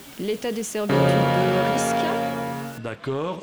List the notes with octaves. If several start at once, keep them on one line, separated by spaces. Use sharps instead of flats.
B1 F2 C#3 A#3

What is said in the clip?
L'état des servitudes de risque. D'accord.